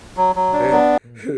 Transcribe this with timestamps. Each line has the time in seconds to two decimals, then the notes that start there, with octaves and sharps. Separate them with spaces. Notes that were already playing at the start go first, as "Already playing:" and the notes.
0.17 F#3
0.36 F#3
0.53 D4
0.72 B3